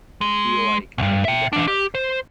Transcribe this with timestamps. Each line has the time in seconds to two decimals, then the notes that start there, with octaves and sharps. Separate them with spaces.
0.21 G#3
0.98 B1 G2
1.25 E5 G5
1.53 E3 D4
1.67 G4
1.95 C5